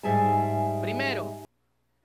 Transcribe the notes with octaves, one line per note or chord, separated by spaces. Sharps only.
G#2 G3 G#4 E5 G#5 A5